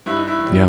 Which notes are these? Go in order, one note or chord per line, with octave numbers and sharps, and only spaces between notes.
G2 E4
D#4
E4
D#3 G3